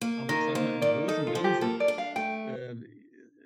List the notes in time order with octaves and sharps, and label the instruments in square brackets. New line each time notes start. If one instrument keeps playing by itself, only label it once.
[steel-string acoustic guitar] A#3
[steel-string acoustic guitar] D#3 [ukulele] A#4
[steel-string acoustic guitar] A#3 [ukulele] C5
[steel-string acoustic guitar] D#3 [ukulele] D5
[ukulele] D#4 [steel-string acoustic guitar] A4
[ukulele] F4
[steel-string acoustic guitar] F3
[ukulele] G4
[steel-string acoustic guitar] A#3 [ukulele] A4
[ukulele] D5
[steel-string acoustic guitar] D4
[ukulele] F5
[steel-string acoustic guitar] A3 [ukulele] G5